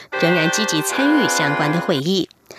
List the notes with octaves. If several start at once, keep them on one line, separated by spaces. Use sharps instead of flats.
D#3 D4 G4 C5
C4 D4 F4 G#4 B4